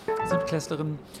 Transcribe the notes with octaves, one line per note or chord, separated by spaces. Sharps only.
A4
A5
C#5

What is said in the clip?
Siebtklässlerin